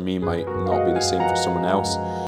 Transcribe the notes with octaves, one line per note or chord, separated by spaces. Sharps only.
F#2 G#4 B4
F#2
F#4 A#4
F#2
F5
G#3 D#5 F#5
F#2 F#5
F5 G#5
F#2
F3 F#5 A#5
F3
F3
G#3
F#2
F3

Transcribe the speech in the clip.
me might not be the same for someone else.